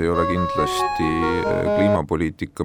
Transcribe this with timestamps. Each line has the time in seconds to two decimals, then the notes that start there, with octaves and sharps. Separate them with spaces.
0.14 C#5
0.36 C#5
0.57 F#4
0.79 G#5
1.01 F#4
1.22 A#4
1.44 G#3
1.65 G#3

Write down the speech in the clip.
ei ole kindlasti äh, kliimapoliitika